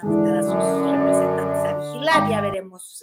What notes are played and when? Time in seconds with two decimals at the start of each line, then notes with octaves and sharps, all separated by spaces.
0.03 D3 E3 G#3 D4
0.41 F#2
0.92 D5
2.11 G#1 G5 D6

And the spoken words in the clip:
a mandar a sus representantes a vigilar, ya veremos